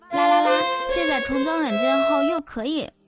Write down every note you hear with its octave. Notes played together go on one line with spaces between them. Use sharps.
F4
C5
C#5
C5
E5